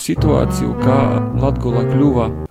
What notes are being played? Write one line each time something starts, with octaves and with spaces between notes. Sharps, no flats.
C#2 A2
F#3
A2 B3
B1
C3 A#3
D#2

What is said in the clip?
situāciju, ka Latgola kļuva